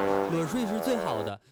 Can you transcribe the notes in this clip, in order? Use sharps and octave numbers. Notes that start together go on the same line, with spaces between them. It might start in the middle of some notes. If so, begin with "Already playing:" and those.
Already playing: G2
E2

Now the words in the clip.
裸睡是最好的。